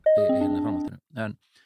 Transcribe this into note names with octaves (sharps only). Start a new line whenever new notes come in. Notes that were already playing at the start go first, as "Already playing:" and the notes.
D#5
G#4
C4
D4